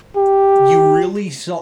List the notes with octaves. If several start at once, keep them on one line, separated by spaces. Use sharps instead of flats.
G4